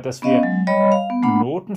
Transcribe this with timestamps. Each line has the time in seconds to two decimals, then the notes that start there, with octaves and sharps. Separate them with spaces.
0.22 B3 C#4 D#5 F5
0.43 F#3 G#3
0.67 G3 C#5 D#5 B5
0.92 F5
1.10 B3
1.23 A3 A#3 D4 F#5 B5